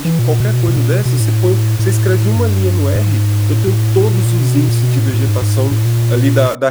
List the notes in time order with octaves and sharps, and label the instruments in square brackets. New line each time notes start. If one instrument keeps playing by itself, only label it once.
[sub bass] E3
A#2
B2
A#2
B2
A#2
B2
A#2
B2
A#2
B2
B2
A2
A2
G2
G#2
A2
A2
A#2
A2
A#2
B2
A#2
B2
A2
A2
G#2
G#2
A2
A2
A#2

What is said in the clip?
de qualquer coisa dessa, você põe, você escreve uma linha no R, eu tenho todos os índices de vegetação ali da, da